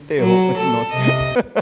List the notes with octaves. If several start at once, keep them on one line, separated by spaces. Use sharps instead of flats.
F#3
A4
C3 D#5